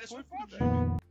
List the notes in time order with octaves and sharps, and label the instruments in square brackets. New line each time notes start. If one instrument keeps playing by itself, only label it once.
[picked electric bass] F2 A#2 D#3 [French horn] B3